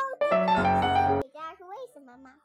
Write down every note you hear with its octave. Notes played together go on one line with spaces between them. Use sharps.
D5
F#3 E5
A5
F#1
G5
F#1 F#5
G5
C#3